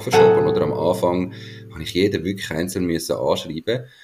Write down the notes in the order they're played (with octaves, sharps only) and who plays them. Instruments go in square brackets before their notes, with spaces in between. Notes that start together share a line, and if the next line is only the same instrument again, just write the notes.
[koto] A2 C3 F#3 G#4 A4 F#5